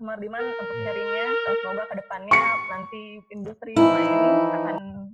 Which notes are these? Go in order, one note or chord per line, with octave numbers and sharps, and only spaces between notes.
A#4
C#6 C#7
E3 F3 D#4 E4